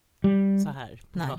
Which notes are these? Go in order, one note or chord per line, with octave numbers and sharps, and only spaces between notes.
G3